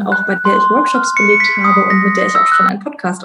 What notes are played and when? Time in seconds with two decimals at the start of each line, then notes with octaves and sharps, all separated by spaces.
0.12 F#6
0.45 C6
0.95 F6
1.17 C#7
1.40 B6
1.64 D#6
1.90 A#6
2.35 E6
2.52 F#6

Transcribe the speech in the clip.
auch bei der ich Workshops belegt habe und mit der ich auch schon einen Podcast